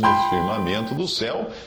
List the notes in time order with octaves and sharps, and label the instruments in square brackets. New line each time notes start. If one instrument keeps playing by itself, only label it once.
[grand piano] G5 B5 C6 G6